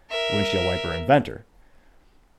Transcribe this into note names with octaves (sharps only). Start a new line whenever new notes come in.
A#4 E5